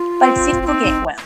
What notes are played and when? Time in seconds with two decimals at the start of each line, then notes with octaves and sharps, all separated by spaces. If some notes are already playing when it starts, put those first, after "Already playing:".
Already playing: F4
0.21 C4
0.62 F4
0.67 C4 D#4
0.82 D#4